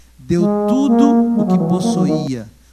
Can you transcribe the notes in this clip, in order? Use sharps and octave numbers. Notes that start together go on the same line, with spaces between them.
G#3
A#3
G#3
F#3
E3
F#3
A#3
F#3
D#3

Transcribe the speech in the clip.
deu tudo o que possuía,